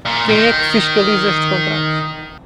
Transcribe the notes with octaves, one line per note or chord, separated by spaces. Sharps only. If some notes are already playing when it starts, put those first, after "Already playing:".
A#2
D#3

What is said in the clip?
quem é que fiscaliza estes contratos?